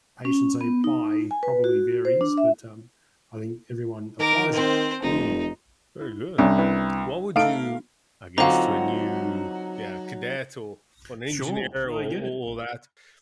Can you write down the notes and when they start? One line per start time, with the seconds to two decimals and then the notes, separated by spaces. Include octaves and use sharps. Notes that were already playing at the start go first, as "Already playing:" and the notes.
0.25 C#4
0.61 B3
0.84 D#4
1.31 G#5
1.43 B4
1.64 F#4
2.05 C5
2.21 D4
2.38 E5
4.19 D#3 A#4 D6
4.54 C4 C5
5.02 F1 D#4
6.01 E4
6.38 C2 C#4 D4
6.58 E4 B4 G5
7.36 A3 D#4 A4 F5 D7
8.38 D3 F#3 C4 D#4 F4 F#4 F5 A#5